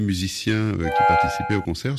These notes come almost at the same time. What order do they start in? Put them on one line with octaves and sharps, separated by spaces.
B4 G5 D5 G#5 F5